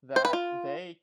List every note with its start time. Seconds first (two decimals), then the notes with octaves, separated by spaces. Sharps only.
0.16 C5
0.25 B4
0.33 F4